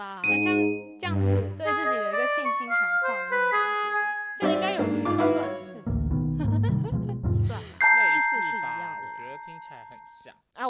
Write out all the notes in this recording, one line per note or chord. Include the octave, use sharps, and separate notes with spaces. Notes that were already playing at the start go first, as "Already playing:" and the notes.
G#2 D#7
G2
G#4
D#5
D5
C#6
F5
C5
B4
G#4
G#5
G3 C4 D5 E5
G#2 A#3 D4
G#2 F4 D6
E4 F#4 B4 F5
C#5
A1 D2 A#3
B1 D#3 B3
G#2 G#3 A#3
C3 D#3 G3
B2 F3 G#3
E2 G#2 C3 F3
A5 A#5 G6 C7